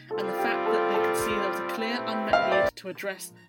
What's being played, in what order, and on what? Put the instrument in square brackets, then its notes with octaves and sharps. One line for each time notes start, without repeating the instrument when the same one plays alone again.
[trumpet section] G3 C4 F4 [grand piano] A4
[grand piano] G4
A4
A4
[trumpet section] A3 C4 E4 G4 B4
[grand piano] F5
E5
D5